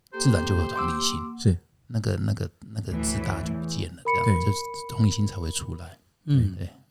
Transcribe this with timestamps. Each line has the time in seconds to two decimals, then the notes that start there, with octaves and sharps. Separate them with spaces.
0.13 A#3 G4 A4 C5 A#5
0.76 A#3 F#5 C6 D6 E6
2.87 D2 A2 E3
3.49 E2
4.05 A#4 B5 C#7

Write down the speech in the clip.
自然就会有同理心。是，那个那个那个自大就不见了，这样，就是同理心才会出来。嗯，对